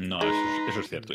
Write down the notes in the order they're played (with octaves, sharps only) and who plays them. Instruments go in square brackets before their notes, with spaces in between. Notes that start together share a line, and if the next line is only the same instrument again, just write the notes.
[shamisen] G#3 [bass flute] D#4 [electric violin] B4 C6 [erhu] A#5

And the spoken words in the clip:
No, eso es, eso es cierto.